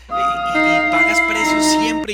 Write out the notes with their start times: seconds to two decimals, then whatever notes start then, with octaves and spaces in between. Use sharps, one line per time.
0.11 F5 D#6
0.55 D#4 C7
0.93 E4
1.37 D#4 A#5